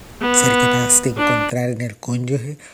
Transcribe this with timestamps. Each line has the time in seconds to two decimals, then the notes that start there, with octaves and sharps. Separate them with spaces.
0.21 B3
1.18 D4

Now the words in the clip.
ser capaz de encontrar en el cónyuge